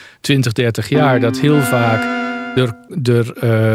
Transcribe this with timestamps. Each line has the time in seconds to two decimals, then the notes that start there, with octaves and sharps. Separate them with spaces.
0.95 C3
1.47 B3 F5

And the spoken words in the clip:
20, 30 jaar, dat heel vaak er, er